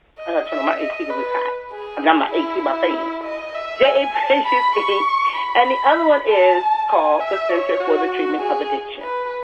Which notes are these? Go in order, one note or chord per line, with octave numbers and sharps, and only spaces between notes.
D#5
E5
D#5
B4
G#4
E4
E4
D#5
E5
G#5
A5
B5
C#6
B5
A5
G#5
E5
C#5
F#4
F#4
G#4
B4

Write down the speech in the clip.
I got to turn on my AC because it's hot. I've got my AC, my fan. J.A. Precious Inc. And the other one is called the Center for the Treatment of Addiction.